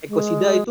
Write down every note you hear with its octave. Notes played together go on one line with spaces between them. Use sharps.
G#3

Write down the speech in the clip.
ekosida itu